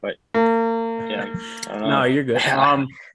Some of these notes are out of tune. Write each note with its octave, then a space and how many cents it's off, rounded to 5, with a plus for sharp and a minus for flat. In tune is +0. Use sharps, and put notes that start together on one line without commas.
A#3 -35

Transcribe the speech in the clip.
But yeah, I don't know. No, you're good. Um,